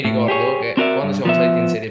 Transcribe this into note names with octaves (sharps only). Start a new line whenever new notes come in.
A2
G4 G#4 C#5
C4 D4 F#4 A#4 D5 E5
G2
F3 B3 E5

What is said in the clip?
ricordo che quando siamo saliti in Serie